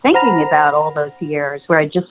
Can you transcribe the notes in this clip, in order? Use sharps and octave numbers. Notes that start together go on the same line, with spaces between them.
C5 F#5 A#5 B5 A#6 F7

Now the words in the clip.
thinking about all those years where I just